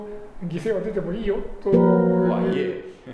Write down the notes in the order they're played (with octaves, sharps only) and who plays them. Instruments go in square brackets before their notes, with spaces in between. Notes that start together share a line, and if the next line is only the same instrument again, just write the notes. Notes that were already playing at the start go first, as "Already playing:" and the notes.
[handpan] F3 A#3 A#4 B4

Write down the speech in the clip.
犠牲は出てもいいよとはいえ。